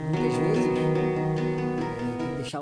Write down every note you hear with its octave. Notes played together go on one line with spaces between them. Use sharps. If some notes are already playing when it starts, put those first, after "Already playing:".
Already playing: D#3
F#3 B3
D#3
F#3 B3
D#3
F#3 B3
D#3
F#3 B3
B3
E4 A#4
B3
E4 A#4